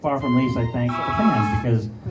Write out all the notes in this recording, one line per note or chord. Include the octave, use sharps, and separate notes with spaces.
C6
A#5
E4 G#5 C#6 E6
A4